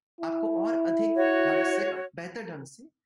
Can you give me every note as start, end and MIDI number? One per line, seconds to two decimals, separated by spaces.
0.20 1.92 64
1.15 2.04 66
1.15 2.04 73